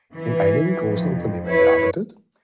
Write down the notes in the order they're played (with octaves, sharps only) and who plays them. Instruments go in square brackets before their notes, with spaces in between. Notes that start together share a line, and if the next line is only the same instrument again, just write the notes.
[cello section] E3
F2
E4 B4 C#5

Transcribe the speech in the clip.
in einigen großen Unternehmen gearbeitet